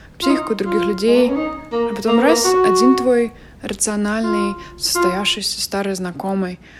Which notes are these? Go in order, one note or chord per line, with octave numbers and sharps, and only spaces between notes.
F4
D#4
F4
G#3
A#3
B3
C#4
D#4
A#3
A#3
B3
A#3
F#4
F4
F4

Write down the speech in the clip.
психику других людей, а потом раз, один твой рациональный, состоявшийся старый знакомый